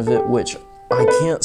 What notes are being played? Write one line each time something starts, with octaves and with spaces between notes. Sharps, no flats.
A4
G4
B4
A4
B4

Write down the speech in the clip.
of it, which I can't